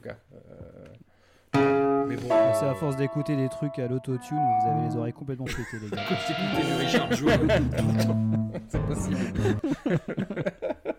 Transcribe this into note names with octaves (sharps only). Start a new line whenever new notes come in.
C#3
E4 C#5 E5 A5 C#6
B3
F#5
C#6
D6
D#3
C#3
A#3 E4 F5
E2 C#4 F#4 A4 G5
D2 B2 D#3 G#3
A2
D#1 G#1 F#2 D3
G2 F#3 G3
G#2 G#3 B3